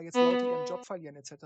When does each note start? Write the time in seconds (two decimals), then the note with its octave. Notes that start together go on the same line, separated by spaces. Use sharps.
0.15 B3